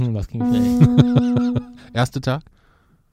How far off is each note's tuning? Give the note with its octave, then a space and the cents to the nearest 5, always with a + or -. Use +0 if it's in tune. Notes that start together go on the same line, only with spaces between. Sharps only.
B3 -20